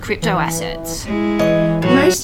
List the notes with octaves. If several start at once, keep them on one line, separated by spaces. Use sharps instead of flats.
E3
G#3 E4
E3 C#5 D#5
A2 F#3 F#4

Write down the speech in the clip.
crypto assets? Most